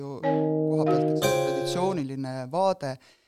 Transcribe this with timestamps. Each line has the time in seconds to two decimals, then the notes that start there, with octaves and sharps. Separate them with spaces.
0.23 D#3 C4 C#5 G#5
0.86 F#4 F5
1.22 C#3 F4 C5 G5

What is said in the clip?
ju koha pealt, eks ole, traditsiooniline vaade,